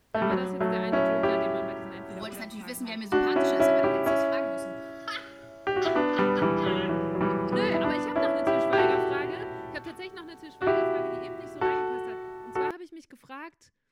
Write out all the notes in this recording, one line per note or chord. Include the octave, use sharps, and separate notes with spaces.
A3
G3
F#3
F#3 A3
C#4 E4
E4 G4
D4 F#4
C#4 E4
C#4 E4
E4 G4
C#4 E4
G4
F#4
E4
B3 D4
G3 B3
E3 G3
F#3
E3
F#3
E3 G3
G3 B3
E4
B3 D4
C#4 E4
E4 G4
G4
F#4 A4
F#4
E4 G4
F#4 A4
F#4 A4